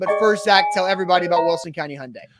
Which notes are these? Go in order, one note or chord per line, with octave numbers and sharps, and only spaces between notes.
G#4 D5 D#5 G5 C#6
G#5
C5 C#5
E5 A#5